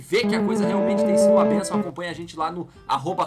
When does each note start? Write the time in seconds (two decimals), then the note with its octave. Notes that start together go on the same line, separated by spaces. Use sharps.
0.23 E3 G#3
0.32 A3
0.39 G#3
0.49 A3
0.56 G#3
0.62 G3 A3 B3 E4
0.72 G#3
0.81 A3
0.89 G#3
0.97 G3 A3
1.05 G#3
1.12 A3
1.21 G#3
1.29 A3
1.37 G#3 C4 E4
1.45 A3
1.53 G#3
1.74 C#3 G#3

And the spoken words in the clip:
ver que a coisa realmente tem sido uma benção, acompanha a gente lá no arroba